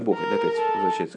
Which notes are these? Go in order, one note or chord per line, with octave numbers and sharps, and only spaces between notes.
A#4
A4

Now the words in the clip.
Бог, это опять возвращается